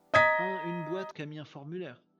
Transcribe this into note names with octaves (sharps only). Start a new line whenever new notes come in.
D#5 A#5 D#6 G#6 A#6 B6